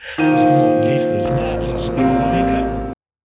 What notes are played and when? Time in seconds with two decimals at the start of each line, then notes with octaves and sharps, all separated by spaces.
0.18 D#3 F3 A#3 F5 D#7
1.25 A1
1.97 C3 G3 A#3 C4